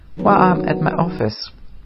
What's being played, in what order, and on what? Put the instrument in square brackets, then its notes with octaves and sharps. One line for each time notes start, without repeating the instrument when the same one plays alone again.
[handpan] D3 D#3 F#3 B3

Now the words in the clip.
Well, I'm at my office.